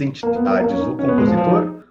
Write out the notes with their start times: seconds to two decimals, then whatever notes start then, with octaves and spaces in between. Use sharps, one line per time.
0.23 A#3
0.36 B3
0.47 A#3
0.60 A#3
0.70 C#4
0.80 D#4
0.99 C#4
1.08 B3
1.18 G#3
1.27 F3
1.37 F3
1.49 D#4